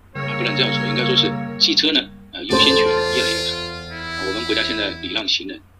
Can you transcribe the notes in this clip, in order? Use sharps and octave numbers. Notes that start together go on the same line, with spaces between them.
C#3 G3 A#3 A#4 C#5 E6
E2 A4 C5 D5
F4
E4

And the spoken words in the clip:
啊，不能这样说，应该说是汽车呢，呃，优先权越来越大，啊，我们国家现在礼让行人，